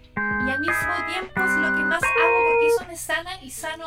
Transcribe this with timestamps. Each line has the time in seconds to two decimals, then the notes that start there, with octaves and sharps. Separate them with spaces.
0.17 G#3 G6
0.68 E4 G#4 D#5
1.37 G3 C4 F#6
2.03 C5 A#5 C#6 D#7
2.15 A#4